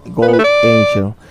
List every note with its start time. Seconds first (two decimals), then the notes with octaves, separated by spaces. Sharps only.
0.23 B4
0.28 B3
0.33 B4
0.39 A3
0.44 D5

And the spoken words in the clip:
Gold Angel,